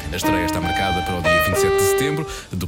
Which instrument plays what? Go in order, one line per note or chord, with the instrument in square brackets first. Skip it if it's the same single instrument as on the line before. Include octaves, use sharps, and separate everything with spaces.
[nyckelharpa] D#4
G5
D#5
G4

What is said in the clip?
A estreia está marcada para o dia 27 de setembro do